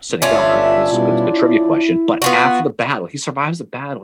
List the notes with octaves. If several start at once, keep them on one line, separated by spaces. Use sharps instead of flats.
G1 C#4 D4 F4 E5
B2 G3 E4
E4
B3 F4 F#4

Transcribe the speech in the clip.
Sitting governor. That's a good, good trivia question. But after the battle, he survives the battle.